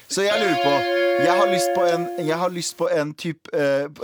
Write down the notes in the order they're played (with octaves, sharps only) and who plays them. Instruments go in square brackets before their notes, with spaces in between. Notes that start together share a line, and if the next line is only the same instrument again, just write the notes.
[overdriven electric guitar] F4 F5 [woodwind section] C#5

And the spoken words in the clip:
Så jeg lurer på Jeg har lyst på en, jeg har lyst på en type eh,